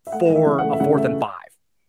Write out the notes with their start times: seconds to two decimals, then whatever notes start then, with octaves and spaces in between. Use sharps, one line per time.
0.07 E5
0.12 A3 F#5
0.30 E3
0.36 E5
0.47 C#3
0.58 A3 F#5
0.73 E5
0.80 C#3 F#5
0.98 A3 E5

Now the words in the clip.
for a fourth and five.